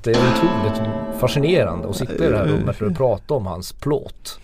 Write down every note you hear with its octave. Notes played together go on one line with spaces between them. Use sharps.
D#2 A3 C4 E4 C#5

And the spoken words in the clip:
Det är otroligt fascinerande att sitta i det här rummet och prata om hans plåt.